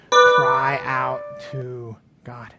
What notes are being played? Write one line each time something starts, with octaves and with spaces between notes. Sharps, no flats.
B4 D5